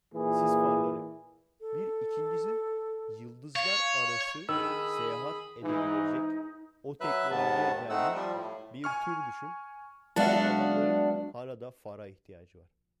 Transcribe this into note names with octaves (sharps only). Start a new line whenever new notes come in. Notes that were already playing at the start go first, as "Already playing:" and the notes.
A#2 E3 G#4
A4
C#5 F5
D#3 G#4 B5 E6
G#2 E3 D#4
F#3 B4 E5 F#6
D#2 G#2 D#3 B3 A5
A3 C4 D#4 F#5 E6
F3 G3
A2
G#5 C#6 F6
F#3 G#3 B3 D4 F#4 E5 F5 A5